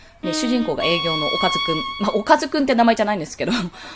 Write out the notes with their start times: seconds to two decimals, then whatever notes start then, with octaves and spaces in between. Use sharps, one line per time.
0.24 D#4
0.81 C#6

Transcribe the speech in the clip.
ね、主人公が営業のおかずくん。まあ、おかずくんって名前じゃないんですけど、